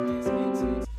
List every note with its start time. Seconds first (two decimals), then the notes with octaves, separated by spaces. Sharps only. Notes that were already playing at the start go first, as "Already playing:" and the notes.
Already playing: B2 D5
0.26 G3 C4
0.60 B2